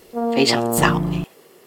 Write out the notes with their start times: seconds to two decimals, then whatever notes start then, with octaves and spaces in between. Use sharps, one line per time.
0.14 A#3
0.46 A#2
0.78 G#1 D3 F3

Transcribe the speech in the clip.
非常早。